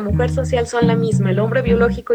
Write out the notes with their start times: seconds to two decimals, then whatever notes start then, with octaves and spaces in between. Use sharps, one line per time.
0.09 E2 D#3
0.82 C3 E3 F#3 D4
1.12 C3 F#3
1.66 C2 F#3 G3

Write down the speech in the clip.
mujer social son la misma, el hombre biológico